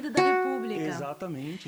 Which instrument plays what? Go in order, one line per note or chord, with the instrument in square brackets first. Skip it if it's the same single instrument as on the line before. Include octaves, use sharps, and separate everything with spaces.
[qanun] F#4